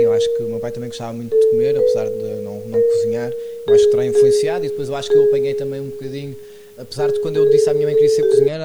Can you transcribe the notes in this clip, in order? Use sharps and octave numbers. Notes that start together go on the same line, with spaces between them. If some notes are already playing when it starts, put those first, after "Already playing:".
Already playing: A#4
A4
B4
A#4
G#4
G#4
G#4
G#4
G#4
A4
A4
G4
G#4